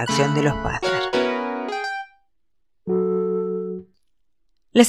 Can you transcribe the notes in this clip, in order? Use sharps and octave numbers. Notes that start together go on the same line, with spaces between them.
C#3 A3 B5 F#6
F#4 A#4 C#5 F5 F#5 F#6
B3 C#4 E4 F#4 A#4 B4
G#4 G5
G5
F#3 F#4 A4